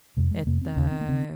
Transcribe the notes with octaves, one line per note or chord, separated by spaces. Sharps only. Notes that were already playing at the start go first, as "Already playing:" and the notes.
F2 C3 G#3
G#3
F2 C3 A#3
C4
D#2 C#3 C#4
C4
A#3
C#3 C4